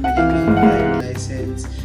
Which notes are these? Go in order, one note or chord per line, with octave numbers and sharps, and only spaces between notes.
F#5
E3 F5
E3
G#2
F#5
G#2 F5
E3